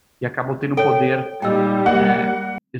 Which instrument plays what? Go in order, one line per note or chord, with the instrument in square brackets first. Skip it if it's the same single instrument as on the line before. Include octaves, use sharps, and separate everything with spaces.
[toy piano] A4 C#5 [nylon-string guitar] G5
[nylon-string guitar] A#2 D#4 [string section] G3 [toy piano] G5 E6
[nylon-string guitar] A#3 [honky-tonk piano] F#5